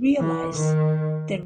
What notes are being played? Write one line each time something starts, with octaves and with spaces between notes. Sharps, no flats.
E3
D#3